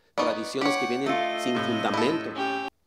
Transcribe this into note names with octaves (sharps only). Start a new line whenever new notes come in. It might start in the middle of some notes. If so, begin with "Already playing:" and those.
B3 D#4 D5 C#6
G4 C#5 F#5
A3 F4 D#5
A2 C3
E4 A4
C#4 G4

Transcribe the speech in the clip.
tradiciones que vienen sin fundamento